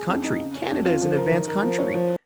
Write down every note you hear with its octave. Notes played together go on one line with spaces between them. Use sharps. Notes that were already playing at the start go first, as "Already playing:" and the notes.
Already playing: G#4
F2
D#4
C#3
C#4
F2
F4
F3
A#4
D#3
A#4
F3
C#5
F3